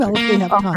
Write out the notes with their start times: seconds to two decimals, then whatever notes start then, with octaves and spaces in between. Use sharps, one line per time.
0.15 A#3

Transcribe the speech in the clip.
Well, if we have time.